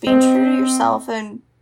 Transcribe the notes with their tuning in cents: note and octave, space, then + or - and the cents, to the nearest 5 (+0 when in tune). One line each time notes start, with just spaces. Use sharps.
C4 -15 D#5 +0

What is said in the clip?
being true to yourself and